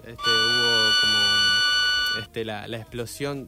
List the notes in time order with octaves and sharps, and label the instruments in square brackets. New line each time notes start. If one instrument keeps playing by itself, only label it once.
[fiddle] D6 F#6